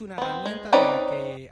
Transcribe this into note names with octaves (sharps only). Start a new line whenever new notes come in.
B3 C4
G#3
C4 C#4 D#4 B4 D5